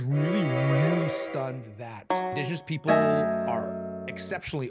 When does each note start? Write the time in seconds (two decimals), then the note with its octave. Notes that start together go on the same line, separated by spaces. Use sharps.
0.13 E4 G4 B4 C#5 D#5 F5
2.10 F#3
2.87 F#2 A3 F#4 D#5 E5 G#5